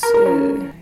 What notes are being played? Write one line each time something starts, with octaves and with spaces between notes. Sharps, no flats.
A#4
A#4
C#4